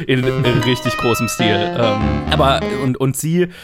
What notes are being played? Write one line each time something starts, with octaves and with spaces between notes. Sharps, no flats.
C3
D#4
B5
D#5
E6
F3
C4
D2
D#2
G#3